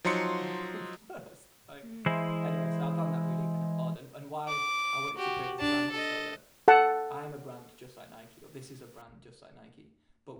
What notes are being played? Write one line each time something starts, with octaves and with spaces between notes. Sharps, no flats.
F3 F#3 D#4 C6 C#7
E3 G#3 E4 C5
D6
F#4 G4
D4 A5
A4 D#5
A4 F#5 A5